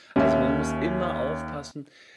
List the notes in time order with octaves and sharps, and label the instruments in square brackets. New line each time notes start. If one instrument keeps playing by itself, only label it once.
[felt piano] D#2 E5 [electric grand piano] C#4